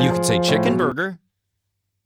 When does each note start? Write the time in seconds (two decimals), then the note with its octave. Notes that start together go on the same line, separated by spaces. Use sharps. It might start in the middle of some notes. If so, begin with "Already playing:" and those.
Already playing: F3 G#4
0.11 F3
0.29 F3
0.48 A2
0.66 B2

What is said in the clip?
You could say chicken burger